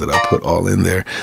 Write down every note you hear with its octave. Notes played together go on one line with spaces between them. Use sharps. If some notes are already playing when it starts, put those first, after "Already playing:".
F4 A4 D5 A#5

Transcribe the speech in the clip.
that i put all in there